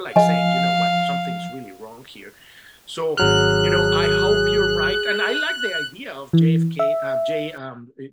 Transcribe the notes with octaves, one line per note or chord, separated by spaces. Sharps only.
F3 D#5 F5 G#5
G#1 F#3 G#4 F6 F#6
E3
E5